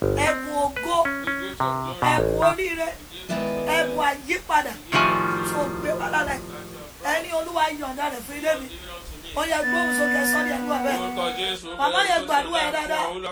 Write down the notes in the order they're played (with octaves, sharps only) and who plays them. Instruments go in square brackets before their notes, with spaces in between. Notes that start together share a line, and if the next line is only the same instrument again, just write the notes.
[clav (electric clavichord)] G1
C4
B4
C#4
C#4
C3
B2
A1
D#3
[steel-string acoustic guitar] D#3 G#3 B3 E4 B4 D5
[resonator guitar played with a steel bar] A2 D#3 F3 G3 F#4 G#5
[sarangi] B3 [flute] A6
[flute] F#5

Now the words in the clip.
ẹ̀bùn ògo ẹ̀bùn oríire ẹ̀bùn àyípadà tó gbé wá lálẹ́. Ẹni olúwa yọ̀ǹda rẹ̀ fún ilé mi. Ó yẹ gbóhùn sókè sọ́ọ́dì àdúrà bẹ́ẹ̀. Màmá yẹn gbàdúrà yẹn dáadáa.